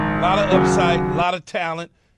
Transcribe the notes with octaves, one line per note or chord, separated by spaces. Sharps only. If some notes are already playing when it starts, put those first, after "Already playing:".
Already playing: A#1 G#2 D#3
D#2 C#3 F#3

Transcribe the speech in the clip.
A lot of upside, a lot of talent.